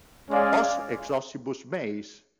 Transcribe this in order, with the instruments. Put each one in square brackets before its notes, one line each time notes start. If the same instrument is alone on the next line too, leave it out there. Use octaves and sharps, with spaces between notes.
[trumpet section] G#3 C#4 G#4 D5 F5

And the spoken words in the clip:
os ex ossibus meis